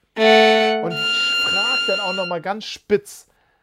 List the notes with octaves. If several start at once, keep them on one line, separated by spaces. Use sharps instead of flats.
A3 F#5
F6